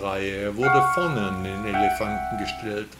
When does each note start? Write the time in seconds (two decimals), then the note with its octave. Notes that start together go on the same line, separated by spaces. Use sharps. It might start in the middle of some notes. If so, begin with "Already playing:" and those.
0.62 F5 F#5 C#6
1.73 E5 F#5 G5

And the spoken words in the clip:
Reihe. Er wurde vorne an den Elefanten gestellt,